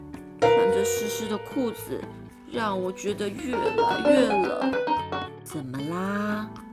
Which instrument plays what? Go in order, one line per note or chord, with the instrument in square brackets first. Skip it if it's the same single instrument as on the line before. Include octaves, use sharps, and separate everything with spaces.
[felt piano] A#4 B4 F5
[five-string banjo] A#4
A4
A#4
F#4
D4
C4
G#5
B3
C4
B4
D#4
F#4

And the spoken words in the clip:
穿着湿湿的裤子。”让我觉得越来越冷。怎么啦？